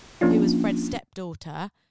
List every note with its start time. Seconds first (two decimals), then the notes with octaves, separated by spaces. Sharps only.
0.21 F3 A#3 C#4 D4 F4